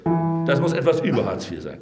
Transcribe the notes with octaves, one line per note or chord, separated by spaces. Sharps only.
E3